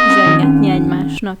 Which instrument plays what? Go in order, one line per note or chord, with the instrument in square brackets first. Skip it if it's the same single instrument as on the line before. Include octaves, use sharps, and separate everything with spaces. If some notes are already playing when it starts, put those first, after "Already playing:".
Already playing: [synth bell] C4 [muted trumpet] D#5
[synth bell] C#4
D#3 D#4
C#4